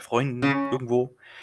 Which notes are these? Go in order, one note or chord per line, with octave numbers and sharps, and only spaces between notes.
C#3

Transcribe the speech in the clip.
Freunden, irgendwo,